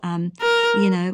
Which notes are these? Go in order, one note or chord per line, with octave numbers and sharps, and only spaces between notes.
A#4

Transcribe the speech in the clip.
um, you know,